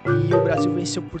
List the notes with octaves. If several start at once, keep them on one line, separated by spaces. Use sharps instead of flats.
A2 C#3 F4 D6 F#6 G6
G4 A#4 B4 C#5 A5 D#6
D4 A#4 F5